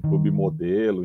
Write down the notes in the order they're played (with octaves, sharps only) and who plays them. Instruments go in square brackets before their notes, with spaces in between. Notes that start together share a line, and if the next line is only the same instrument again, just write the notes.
[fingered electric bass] D#3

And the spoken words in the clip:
clube modelo,